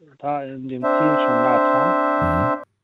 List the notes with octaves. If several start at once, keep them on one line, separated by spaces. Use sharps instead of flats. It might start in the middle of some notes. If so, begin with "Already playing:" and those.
C4 D4 C5 E5